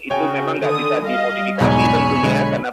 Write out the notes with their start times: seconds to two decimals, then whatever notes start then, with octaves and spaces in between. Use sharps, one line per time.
0.10 C#3 F#4 C#5 G5 G#5
0.63 D3 D#3 D#6
1.03 G3 D#5 F5
1.60 B1 E2 G#2 C#5 G#5 B5
2.23 B1 D3 G#3